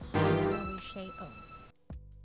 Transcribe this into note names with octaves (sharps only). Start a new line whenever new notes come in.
G2 D#3 E3 F4 G4
E6